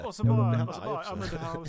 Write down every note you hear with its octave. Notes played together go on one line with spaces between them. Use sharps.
A#2